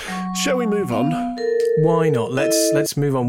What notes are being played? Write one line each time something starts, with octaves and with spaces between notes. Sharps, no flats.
F#3 C#6
B3 F5
A4 A#4
E4 A4 D#5